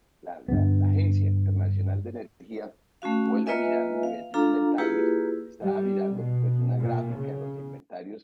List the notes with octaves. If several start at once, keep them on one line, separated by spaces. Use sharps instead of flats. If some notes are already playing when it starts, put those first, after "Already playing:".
G2 D3 G3 B3
A3 C#4 F#4 F5
A#3 F4 B4 D#5 E5 G#5
F5
D4 F4 A4 F5 A#5
A#3 E4 F4 G4 G#4 B4
G3
B2
A#2
C#3